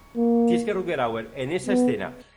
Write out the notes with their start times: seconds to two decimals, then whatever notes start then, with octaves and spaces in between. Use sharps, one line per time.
0.16 A#3
1.66 B3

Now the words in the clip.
Si es que Rutger Hauer en esa escena,